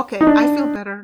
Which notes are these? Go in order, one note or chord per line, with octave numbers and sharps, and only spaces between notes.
D#4
D4